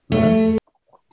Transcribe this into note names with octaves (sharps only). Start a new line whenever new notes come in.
A3